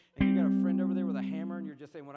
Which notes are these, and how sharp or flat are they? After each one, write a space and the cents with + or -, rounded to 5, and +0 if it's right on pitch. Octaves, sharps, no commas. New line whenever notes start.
G3 +0 C4 +0